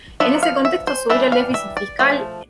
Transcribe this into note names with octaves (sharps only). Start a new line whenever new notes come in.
F3 B3 D4 E5
F5
E5
C5
E3 G3 D4 E5
F5
E5
D5
F3 A3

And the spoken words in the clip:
En ese contexto, subir el déficit fiscal